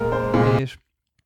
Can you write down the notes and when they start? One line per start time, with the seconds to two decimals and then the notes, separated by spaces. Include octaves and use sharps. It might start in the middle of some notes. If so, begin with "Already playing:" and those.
Already playing: A#2 G#3 A#4
0.12 C5
0.34 A#2 G#3 G#4